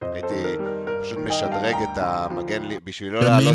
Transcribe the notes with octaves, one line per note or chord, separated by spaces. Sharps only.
F2 C5 D#5
A4 C5
D#3
A#4
G3
A#4
G2 A#4
D#3
D#5 G5
G3
F5 A5
D2 G5 A#5
D3
F3